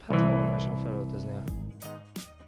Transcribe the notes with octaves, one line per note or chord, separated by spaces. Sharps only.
C2 E3